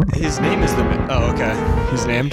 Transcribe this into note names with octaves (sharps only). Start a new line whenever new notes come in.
A#1 G4
G4
A2 F#3 B3 G#4
A#1 G#4
A2 F#3 B3
D#2
D#3 G#3 B3
A4
D#2 A#4
D#3 G#3 B3 A4
A#1 A#4
B4
A2 E3 A#4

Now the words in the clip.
his name is the. Ma- oh, okay. He's They- named.